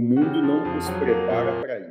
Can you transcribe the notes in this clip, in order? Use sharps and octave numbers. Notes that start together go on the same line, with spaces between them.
F#4
C#3 G4
F3
F2
F#3
A#3
A#2